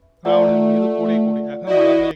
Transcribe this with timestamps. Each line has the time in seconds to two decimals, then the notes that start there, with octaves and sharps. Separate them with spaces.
0.25 A3 F4 D5 F#5
1.67 E4 F#4 D5 D#5